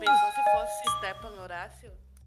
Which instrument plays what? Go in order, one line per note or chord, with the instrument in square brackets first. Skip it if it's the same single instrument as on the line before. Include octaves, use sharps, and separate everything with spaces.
[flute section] G#5 [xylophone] F6
[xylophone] D#5
D6